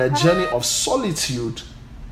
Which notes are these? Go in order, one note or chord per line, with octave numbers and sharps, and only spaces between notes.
D4
F4
D#5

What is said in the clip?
a journey of solitude,